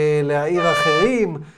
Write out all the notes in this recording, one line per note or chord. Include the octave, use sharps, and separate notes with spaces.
D5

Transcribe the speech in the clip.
להעיר אחרים,